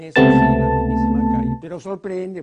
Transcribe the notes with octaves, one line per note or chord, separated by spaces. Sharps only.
C#2 C3 A3 B3 A5